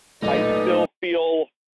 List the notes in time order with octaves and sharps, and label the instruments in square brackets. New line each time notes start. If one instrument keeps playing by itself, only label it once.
[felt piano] A#2 [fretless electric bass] F#3 A3 [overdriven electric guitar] D#4 [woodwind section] A4 B4 D5